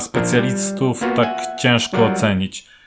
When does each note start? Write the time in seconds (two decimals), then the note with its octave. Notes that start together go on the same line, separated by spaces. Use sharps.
0.14 A#2 F3 A#3 D4
0.38 G3
1.01 A#3 B3 F4 F#4
1.23 E5 F#5 G#5
1.93 F#3 G3 F4 A#4 F#5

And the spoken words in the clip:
specjalistów tak ciężko ocenić.